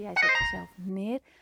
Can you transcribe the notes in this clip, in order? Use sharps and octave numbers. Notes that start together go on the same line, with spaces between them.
F#5
D#5
C5
A#5